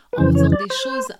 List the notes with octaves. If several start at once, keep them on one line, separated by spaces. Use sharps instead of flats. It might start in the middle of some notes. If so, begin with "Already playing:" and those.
B4
F2 C#3 E3 C5
C#5
D5
C5